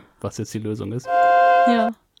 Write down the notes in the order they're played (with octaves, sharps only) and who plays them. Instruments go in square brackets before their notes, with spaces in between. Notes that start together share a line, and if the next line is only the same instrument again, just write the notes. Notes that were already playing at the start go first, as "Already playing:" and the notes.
[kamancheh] C5 F5